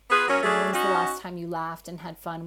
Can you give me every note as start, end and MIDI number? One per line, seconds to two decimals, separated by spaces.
0.10 0.25 59
0.10 0.25 65
0.10 0.25 68
0.10 0.25 71
0.28 0.40 54
0.28 0.40 58
0.28 0.40 61
0.43 0.71 57
0.43 0.71 61
0.43 0.71 62
0.43 0.71 68
0.74 1.14 61
0.74 1.14 63
0.74 1.14 66